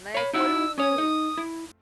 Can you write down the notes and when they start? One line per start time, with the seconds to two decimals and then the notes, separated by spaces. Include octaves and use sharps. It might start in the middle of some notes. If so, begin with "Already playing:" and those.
0.14 C#5 B5
0.33 D#4 E4 F#4 E6
0.78 C#4 C#5 D#6
0.98 D#4
1.38 E4